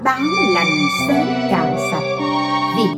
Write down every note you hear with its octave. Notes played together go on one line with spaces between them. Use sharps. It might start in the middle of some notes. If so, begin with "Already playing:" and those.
F#3 D6 C#7
B3 A#4 E5 F#5
C#5 D6
G5 A#5 C#6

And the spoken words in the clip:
báo lành sớm cạn sạch. Vì